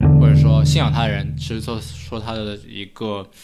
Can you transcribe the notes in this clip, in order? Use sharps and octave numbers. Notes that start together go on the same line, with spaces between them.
E1 E2 D3